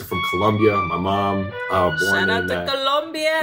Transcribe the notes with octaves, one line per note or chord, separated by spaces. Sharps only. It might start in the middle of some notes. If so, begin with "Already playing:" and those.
C#6
D6
D5
B4
F#6